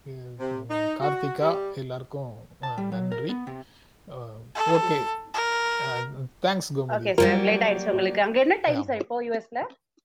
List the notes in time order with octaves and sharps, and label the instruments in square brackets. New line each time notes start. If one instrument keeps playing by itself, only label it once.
[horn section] C3
D#4
F#4
G3
[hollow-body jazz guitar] A5
G3
F#3
A#4
B3
C3
[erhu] A4
A#4
[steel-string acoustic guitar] F#3 G3 A#3 [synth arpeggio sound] F4 A#4